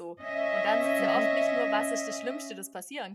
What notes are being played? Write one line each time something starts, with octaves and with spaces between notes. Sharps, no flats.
C#4 D#5 E5